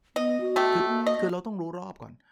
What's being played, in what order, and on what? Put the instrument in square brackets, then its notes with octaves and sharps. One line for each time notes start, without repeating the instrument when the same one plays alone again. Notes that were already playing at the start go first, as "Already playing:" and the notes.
[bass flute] B3 [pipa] D#5
[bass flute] F#4
[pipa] A3 G4
[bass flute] A#3
[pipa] D#5